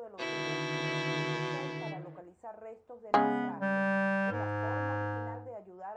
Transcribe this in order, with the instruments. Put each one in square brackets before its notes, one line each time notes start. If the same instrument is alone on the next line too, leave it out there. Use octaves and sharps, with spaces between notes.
[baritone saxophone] B2 [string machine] D3 D#3 [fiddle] E4
[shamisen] C#3 G#3 [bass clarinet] B3
[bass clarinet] G3
G#2